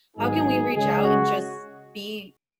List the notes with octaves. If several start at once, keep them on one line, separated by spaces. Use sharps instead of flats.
G#1 G#2 F#3 B3 D#4 G#4
C#2 C#3 G#3 C#4 G#4
F#4